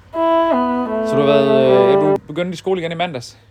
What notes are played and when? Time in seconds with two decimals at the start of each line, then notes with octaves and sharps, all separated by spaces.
0.15 E4
0.54 B3
0.91 A3
1.68 G3